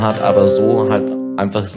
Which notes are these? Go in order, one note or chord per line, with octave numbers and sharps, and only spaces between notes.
C3 G3